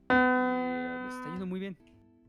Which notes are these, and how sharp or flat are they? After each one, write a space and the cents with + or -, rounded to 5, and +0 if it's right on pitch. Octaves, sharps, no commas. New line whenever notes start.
B3 +35